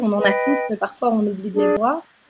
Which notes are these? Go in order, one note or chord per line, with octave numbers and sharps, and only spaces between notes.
B4 D#5 G5
D4 G#4 D5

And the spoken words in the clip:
On en a tous, mais parfois on oublie de les voir.